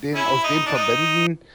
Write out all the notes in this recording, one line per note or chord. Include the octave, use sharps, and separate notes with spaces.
C#4 E4
D#4
D4
D#4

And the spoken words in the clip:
den, aus den Verbänden